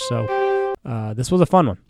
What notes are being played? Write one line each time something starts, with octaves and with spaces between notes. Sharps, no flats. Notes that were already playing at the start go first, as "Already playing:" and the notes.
Already playing: C5
G4